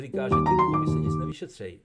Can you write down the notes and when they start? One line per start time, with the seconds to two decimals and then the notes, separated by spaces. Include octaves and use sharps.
0.13 G3
0.31 D#2 D6
0.46 F#3 A#5
0.59 C6
0.68 D#3
0.74 D6
0.87 D#2
1.06 D#2